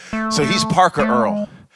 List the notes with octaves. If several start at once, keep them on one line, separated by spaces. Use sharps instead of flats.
A3
A3
G#3
A3
G#3